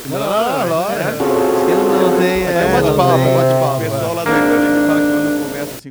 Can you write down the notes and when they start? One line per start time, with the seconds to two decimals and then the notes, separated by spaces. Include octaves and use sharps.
1.20 C4 C#4 F4 F#4 G#4 A4
2.60 C#2
2.99 C3
3.78 A2
4.26 G#1 A#3 D4